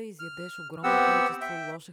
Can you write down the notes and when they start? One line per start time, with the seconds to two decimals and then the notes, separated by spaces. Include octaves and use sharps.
0.19 F6
0.84 B3 C4 G4 F#5 E6
1.41 E5 G5